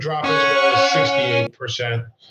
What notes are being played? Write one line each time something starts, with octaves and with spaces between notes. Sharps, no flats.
C#4 F#5 C#6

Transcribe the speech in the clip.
drop as low as 68%,